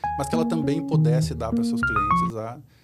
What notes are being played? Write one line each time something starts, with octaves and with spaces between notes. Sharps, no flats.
D#2 G#5
A#3
C#4
D#3
D#2
A#3
C2 F6
D#6
F3 C#6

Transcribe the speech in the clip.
Mas que ela também pudesse dar para seus clientes a